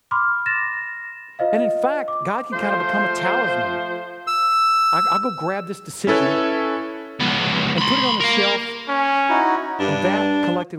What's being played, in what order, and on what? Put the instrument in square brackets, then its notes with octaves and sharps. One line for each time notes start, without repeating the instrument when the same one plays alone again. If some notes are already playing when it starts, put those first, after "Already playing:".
[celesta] B5 C6 D6 F6
A6 A#6 E7
F4 C5 D#5 F5
D6
[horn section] F3 A3 F4 C5
[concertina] E6
[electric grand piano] C#4 E4 A4 B4 C#5
[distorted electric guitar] C#2 B3
B5 C6
A#4 F5
[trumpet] C#4
[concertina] D#4 E4 F#4
[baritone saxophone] G2 [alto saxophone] D4